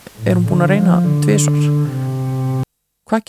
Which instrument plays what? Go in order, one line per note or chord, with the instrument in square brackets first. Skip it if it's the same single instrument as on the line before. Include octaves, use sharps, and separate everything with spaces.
[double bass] A2
D3
F3
D3
C3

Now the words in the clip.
er hún búin að reyna tviðsvar hvað